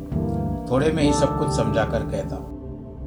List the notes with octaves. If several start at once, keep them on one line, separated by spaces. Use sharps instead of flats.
D2 G2 E3 A3 A#3
F1 C2
D4 A4
C#2 D#3 F3
C#3 G4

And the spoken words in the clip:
थोड़े में ही सब कुछ समझा कर कहता हूँ।